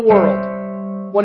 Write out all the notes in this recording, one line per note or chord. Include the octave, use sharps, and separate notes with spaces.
G3 C5 C#5 E5